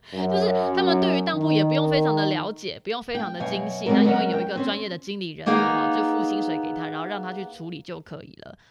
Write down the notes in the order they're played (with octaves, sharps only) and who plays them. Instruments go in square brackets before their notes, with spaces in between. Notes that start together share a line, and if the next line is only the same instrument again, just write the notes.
[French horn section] F#2
D#3
[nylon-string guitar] G5
F#2 B2 C#5 F5 G#5
G3 G#3 A#3 C4 F#4 A#4
F#3 G#3 C#4 A#4 D#5 F#5
G5
C4 C#4 C5
[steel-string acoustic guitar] A#3 B3 D#4 G#4 F5